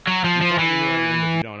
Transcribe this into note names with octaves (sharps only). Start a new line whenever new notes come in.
F#3
F3
F3
E3